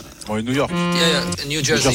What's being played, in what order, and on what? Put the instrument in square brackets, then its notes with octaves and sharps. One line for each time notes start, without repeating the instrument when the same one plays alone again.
[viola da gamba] F3